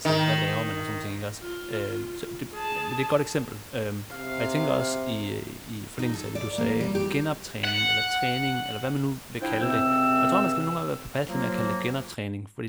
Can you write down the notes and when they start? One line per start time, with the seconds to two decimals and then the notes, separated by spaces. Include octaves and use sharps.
0.05 D#3
1.41 F4
2.52 G#4 A5
4.11 C3 F5
5.99 D#4
6.14 A4
6.35 D5
6.58 A#3
6.81 G3
6.95 G4
7.64 F#5
9.40 F3 D4 E4 G5
9.61 C#2 C3 C4 E6
11.29 F3 F#3 A#3